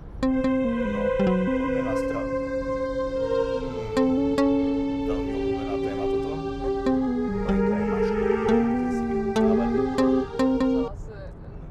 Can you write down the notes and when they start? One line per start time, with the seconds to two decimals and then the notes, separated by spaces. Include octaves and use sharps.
0.22 C4 C5
0.44 C4
0.65 A#3 B4
0.85 G#3
1.19 G3
1.27 F#3
1.47 C4
1.64 C#4
1.68 C4
1.88 C#4 C5
2.31 C5
3.13 A#4
3.55 C4 A4
3.97 C4
4.17 C#4
4.38 C#4
5.21 G4
6.86 C4 G#4
7.08 B3
7.28 G3 A#4
7.49 G3
7.70 G#3 A4
7.90 G3
8.11 G#3 G4
8.32 A3
8.49 A3
8.53 A#3
8.74 B3
8.94 A#3
9.15 A3
9.36 A3 G#4
9.57 A#3
9.77 C4
9.98 C4
10.19 A#4
10.39 C4
10.60 C4